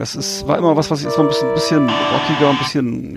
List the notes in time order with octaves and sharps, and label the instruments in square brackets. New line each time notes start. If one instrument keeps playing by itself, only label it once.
[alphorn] G3
[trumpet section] E4 D5 [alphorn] A#4
[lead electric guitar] B2 D3 [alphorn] D4